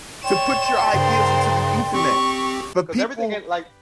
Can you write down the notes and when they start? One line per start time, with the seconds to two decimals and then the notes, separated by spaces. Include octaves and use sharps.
0.24 C#5 D5 G5 C6 E7
0.94 G2 C#3 A#4 C5
1.94 C4 G4 C#6